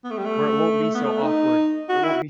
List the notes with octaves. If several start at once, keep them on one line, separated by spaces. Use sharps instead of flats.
B3
A3
G3
A3
A3
B3
A3
D#4
F#4
E4